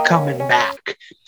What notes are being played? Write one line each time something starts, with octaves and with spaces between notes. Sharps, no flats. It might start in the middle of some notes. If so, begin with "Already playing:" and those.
Already playing: A#3 D#5 G5
C#4
C#4